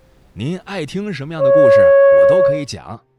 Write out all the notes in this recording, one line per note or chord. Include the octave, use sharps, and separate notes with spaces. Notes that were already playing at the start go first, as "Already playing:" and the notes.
C#5